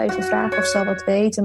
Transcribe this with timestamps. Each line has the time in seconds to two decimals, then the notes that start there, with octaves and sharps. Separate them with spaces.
0.09 F#4
0.52 C#5